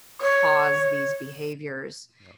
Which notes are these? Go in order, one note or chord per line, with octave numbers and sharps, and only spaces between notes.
C#5